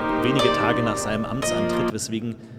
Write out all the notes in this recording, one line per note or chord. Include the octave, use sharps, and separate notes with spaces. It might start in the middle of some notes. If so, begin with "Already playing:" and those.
Already playing: A#3 D#4 G4 A#4 C5
D5
F3 A#3 F4 D#5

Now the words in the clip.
wenige Tage nach seinem Amtsantritt, weswegen